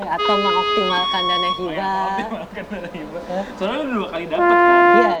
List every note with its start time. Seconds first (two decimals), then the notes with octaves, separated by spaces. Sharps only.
0.18 G#4
0.89 C#6
4.38 F4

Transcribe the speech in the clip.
atau mengoptimalkan dana Oh, yang hibah. mengoptimalkan dana hibah. Soalnya lu dua kali dapat kan? Iya,